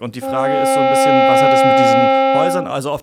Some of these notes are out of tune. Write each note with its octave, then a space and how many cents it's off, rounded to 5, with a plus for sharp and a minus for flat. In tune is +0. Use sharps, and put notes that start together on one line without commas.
C4 +40